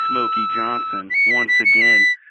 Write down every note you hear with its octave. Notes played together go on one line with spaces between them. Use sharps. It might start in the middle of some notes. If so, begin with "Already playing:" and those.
Already playing: E6
B6
C#7
B6
B6
C#7
B6